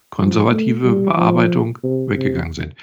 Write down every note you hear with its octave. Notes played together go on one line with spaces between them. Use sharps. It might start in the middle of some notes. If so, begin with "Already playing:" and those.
F3
A3
G3
F3
C3
C3